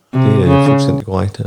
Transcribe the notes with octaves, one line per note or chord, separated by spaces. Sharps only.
C3
C#3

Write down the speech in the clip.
Det er fuldstændig korrekt.